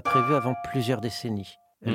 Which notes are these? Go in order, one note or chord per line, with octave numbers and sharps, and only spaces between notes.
D5 F5 G#5